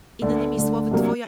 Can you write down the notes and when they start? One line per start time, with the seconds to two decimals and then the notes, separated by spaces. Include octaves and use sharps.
0.22 D2 D3 A3 D4
0.57 D2 D3 A3 D4
0.91 C3 F#3 A#3 D4